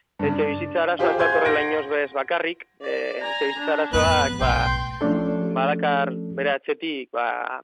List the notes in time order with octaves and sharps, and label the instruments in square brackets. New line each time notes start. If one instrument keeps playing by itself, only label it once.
[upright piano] G2 C#3
D4
F4 G4 G#4 C5
G#4 F5 G#5 C6 G6 G#6
F#5 A#6 D7
[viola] D5
G#5 A#5
D4
[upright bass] A1 F2 [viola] B3 [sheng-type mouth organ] B4 F#6
[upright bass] B1 A2 [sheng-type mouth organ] G5 [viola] C6
[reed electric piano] F3 A3 C#4 D4 A4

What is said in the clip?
etxe bizitza arazoa ez da torrela inoz bez bakarrik, e, etxe bizitza arazoak, ba, badakar bere atzetik ba,